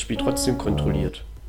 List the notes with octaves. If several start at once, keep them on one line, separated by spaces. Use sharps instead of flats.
C#4
D2